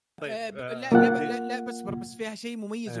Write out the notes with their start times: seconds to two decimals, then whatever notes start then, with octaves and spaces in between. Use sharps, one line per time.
0.92 A#3 F4 F#5